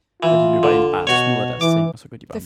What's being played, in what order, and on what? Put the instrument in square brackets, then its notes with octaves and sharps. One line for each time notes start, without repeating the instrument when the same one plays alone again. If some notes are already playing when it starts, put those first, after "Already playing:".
[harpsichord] E3 [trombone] F4
[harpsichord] D3
[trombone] B2 [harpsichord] F#4 C#5
[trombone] E3 [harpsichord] D6